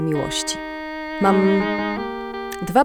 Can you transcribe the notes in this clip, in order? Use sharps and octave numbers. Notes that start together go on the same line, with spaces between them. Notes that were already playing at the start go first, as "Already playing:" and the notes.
Already playing: G4
D#4
G#3
G3
G#3
G#3
A#3 G4
G4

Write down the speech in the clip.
miłości. Mam dwa